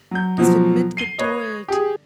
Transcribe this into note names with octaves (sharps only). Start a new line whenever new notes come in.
F#3 G6
B2 F3 F#3
C7 D#7 G7
B4 C#5 D#5
G4 G#4